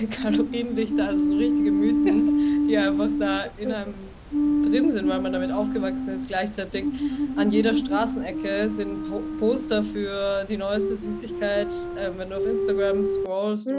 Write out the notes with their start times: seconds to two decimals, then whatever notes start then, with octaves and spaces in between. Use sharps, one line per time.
0.17 C4
0.28 D4
0.48 C4
0.69 C4
0.89 D4
1.09 D4
4.31 D4
5.01 D4
5.11 C4
6.73 C4
6.82 D4
6.91 C4
6.99 D4
7.09 C4
7.18 D4
7.26 C4
7.35 D4
7.44 C4
7.53 D4
7.62 C4
7.71 D4
7.81 C4
7.89 D4
7.98 C4
8.29 F4
8.32 D#4
10.75 G4
11.01 F4
11.28 F4
11.55 F4
12.35 G4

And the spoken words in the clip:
kaloriendichter, also so richtige Mythen, die einfach da in einem drin sind, weil man damit aufgewachsen ist. Gleichzeitig an jeder Straßenecke sind po Poster für die neueste Süßigkeit, äh, wenn du auf Instagram scrollst mhm.